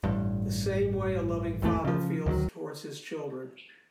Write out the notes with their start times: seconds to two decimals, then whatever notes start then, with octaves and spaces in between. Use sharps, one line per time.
0.04 A1 G2
1.62 G#1 E2 E3 A3
1.85 C#3 F3
2.26 D2 D#3 F3 F#3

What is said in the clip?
The same way a loving father feels towards his children,